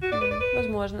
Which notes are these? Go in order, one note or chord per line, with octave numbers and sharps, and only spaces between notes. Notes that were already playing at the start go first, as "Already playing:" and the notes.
F#4
D5
B4
D5
B4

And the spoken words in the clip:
м, Возможно.